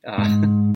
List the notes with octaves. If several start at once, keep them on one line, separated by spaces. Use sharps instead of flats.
G#2